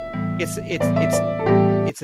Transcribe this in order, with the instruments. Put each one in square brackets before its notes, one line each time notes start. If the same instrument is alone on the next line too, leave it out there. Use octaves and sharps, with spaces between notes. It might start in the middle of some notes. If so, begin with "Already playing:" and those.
Already playing: [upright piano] E5
[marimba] A2 E3 G3 B3
[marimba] A2 E3 G3 B3 [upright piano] D5
[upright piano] E5
D5
A4
[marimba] A2 E3 G3 B3 [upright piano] G4